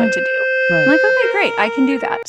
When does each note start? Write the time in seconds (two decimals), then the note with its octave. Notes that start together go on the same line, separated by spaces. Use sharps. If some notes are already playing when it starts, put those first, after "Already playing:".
Already playing: C5
1.22 A#4
1.92 A#4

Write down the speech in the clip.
what to do. Right. I'm like, okay, great. I can do that.